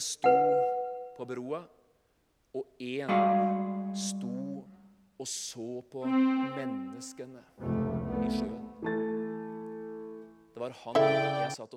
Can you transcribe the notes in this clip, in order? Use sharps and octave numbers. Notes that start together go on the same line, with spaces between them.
B4 F#5
G3 G#3 F#4 G#4 D5 F5
C4
F1 C#2 A3
C2 A3 B3
E3 A3 A6
C#3 E4 A4 D5 E5 G5